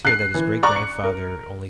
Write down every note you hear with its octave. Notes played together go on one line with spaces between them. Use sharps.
F#6 C7
E3
D5 A#5 C#6 D6 F#6
C#7
A#4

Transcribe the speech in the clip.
here that his great grandfather only